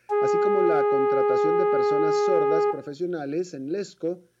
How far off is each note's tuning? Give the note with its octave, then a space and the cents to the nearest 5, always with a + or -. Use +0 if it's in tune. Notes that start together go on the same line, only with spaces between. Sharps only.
G#4 -5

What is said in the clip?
así como la contratación de personas sordas profesionales en LESCO